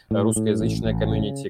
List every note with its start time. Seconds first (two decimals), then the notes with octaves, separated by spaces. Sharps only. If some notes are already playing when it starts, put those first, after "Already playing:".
0.11 A2
0.36 A2
0.61 A1
0.85 A1
1.10 C#3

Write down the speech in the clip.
э, русскоязычное community,